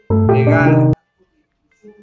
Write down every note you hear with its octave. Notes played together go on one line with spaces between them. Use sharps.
G2 A3
A2 G4
A#2
D4
C3
D#3